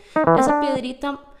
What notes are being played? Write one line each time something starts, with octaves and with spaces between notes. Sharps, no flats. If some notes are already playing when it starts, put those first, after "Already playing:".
D#4
E3
C4
D4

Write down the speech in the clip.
esa piedrita